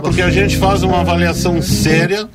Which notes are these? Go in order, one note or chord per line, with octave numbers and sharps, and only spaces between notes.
A#1 F2
A#1 F2 D#3 C4
F2
C2
F#1 C2 G#2 G#3
D3 E3 F#3 A3